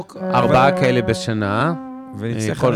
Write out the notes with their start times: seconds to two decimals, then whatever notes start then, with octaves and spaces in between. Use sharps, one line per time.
0.20 F#3
1.39 C4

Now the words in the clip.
ארבעה כאלה בשנה. ונצטרך כל.